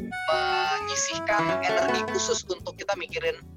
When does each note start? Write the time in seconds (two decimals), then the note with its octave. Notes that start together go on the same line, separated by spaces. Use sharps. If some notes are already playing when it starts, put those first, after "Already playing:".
0.12 F#5
0.33 F#4
0.52 A5
0.71 G#4
0.90 C#5
1.10 E4
1.29 E4
1.39 E3
1.49 F#3 C#4
1.68 A3 F#4
1.81 C#4
1.88 A3 B3
2.08 A3 B3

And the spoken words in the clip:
menyisihkan energi khusus untuk kita mikirin